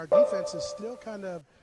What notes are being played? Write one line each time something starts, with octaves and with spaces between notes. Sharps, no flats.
C5 D5 A5 D6 D#6